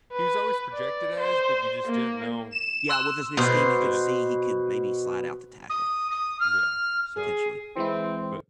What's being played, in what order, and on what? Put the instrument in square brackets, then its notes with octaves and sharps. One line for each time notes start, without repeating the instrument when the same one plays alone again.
[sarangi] B4
D5
C5
A#3
[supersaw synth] E7
[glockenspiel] C6 E6 F#6
[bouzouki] B2 C5
[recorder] D#6
D#6
F6
G#4
[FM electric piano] E3 G#3 E4 [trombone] C4